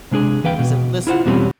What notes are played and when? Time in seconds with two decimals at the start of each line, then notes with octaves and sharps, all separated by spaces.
0.11 C3 G#3 D4 G#4
0.43 D#2 E3 B4 F5 G5
0.59 B2
1.07 E4 F4 C5 F#5
1.26 E2 B2 G3 G#3 C4 C#4